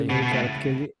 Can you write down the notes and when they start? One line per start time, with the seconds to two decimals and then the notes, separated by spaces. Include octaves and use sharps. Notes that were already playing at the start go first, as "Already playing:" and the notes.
Already playing: C#3 G#3
0.09 B2
0.22 B2
0.33 A2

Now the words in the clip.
filme aí, cara, porque ele